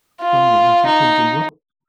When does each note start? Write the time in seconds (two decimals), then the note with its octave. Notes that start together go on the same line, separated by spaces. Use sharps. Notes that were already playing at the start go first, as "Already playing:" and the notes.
0.21 F4
0.86 D#4